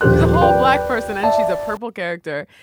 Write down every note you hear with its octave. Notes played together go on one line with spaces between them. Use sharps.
D#1 F3 G4 C5 F#6
B4 D5 G5
D5 E5 A5